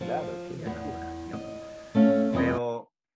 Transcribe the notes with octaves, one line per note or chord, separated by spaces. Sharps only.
F3
E2 B3
D#5
A3 C#4 F5
F2 C3 E3 G3 B4 D#5